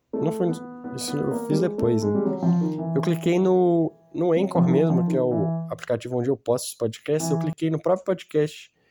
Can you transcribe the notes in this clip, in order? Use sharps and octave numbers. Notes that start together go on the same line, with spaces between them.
A3
B3
B3
B3
A#3
G3
G#3
A3
G#3
G3
F#3
F3
D#3
E3
F#3
F3
D#3
E3
F3
D#3
E3
E3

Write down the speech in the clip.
não foi. Isso eu fiz depois, né? Eu cliquei no, no Anchor mesmo, que é o aplicativo onde eu posto os podcasts. Eu cliquei no próprio podcast